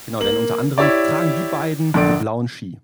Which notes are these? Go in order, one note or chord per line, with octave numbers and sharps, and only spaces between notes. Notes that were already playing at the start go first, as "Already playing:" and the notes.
A#3 F#7
E4 G4 C#5 D5
A#1 D3 D5 D7